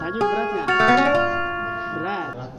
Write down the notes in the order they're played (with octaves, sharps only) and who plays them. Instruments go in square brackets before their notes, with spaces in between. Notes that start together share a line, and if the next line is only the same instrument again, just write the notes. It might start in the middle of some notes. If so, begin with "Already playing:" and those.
Already playing: [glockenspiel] C#6 F6 G#6
[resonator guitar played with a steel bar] G#4
[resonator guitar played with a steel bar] F#4 [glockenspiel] C#6 F6 A6 F7
[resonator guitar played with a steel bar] A3
B3
C#4
D4
F4